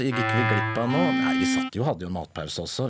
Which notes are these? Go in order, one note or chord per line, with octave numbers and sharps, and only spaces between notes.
A2
C4